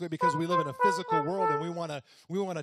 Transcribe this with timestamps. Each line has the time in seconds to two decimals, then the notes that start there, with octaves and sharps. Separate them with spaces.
0.21 B4
0.50 C5
0.80 B4
1.10 A4
1.38 A4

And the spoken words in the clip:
way because we live in a physical world and we want to we want to